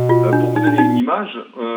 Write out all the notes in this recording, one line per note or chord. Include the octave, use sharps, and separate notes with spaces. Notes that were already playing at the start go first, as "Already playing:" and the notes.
Already playing: B2
F4
D4
A#2 D#4
D4
D#4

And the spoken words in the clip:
Euh, pour vous donner une image,